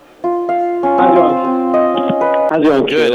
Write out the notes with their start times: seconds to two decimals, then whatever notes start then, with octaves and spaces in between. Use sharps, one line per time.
0.24 F4
0.49 F5
0.83 C#4
0.98 C4
1.16 F4
1.29 C5
1.45 C4
1.74 D#5
1.94 C#4
2.21 B4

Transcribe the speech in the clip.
How's you doing? How's it going, Good.